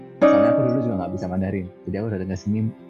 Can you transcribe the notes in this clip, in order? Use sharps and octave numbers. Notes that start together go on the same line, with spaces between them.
C#4 D#4 D5 D#5